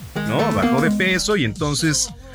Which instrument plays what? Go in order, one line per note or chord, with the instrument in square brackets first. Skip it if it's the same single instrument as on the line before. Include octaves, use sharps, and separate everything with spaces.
[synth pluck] D#3 [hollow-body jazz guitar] G#3
[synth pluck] D#3 [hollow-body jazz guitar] A3
[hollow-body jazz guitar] A#3 [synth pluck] B3
[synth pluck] G#3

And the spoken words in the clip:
¿no? Bajó de peso y entonces,